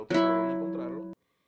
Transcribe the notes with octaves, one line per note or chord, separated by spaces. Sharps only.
F#3 E4